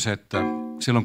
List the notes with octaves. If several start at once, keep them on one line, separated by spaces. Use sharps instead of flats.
A#3 D#4 F#4 C5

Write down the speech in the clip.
se, että silloin